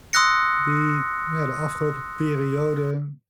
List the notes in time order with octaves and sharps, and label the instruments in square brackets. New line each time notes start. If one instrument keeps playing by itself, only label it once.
[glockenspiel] C6 D#6 E6 F#6 A#6 C#7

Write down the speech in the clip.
die ja, de afgelopen periode